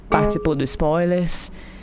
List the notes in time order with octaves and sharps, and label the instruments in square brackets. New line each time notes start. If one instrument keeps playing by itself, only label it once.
[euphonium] G#3 [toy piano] G#4